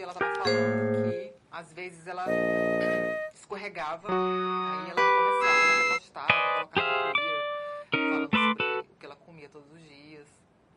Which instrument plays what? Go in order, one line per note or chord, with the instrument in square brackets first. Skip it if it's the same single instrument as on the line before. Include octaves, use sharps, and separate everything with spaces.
[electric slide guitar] G4 A#4 G#5
[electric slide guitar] A2 A#3 C#5 [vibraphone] G#4 C5
[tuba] A#1 [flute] D#5
[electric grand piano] F#3 F#4 [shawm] D#6
[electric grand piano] G4 [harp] B4 [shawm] D6
[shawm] G#4 [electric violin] E6 C7
[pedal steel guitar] B4 C5 D5 D#5 G#5
G4 G#4 C5 E5 F5
D5 D6
C#4 D#4 A#4
A3 A4 B4 C6 D6
F#4 A4 B4